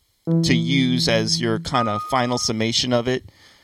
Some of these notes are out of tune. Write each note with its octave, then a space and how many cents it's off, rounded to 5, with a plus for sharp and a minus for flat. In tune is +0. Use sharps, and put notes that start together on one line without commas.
E3 +5
D#6 -10